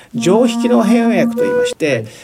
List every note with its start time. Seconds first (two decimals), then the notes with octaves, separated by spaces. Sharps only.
0.13 A#3
1.37 B4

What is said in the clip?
上引きの変異薬と言いまして、